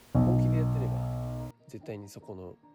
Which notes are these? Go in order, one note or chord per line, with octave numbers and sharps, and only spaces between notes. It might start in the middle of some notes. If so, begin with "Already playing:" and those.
B1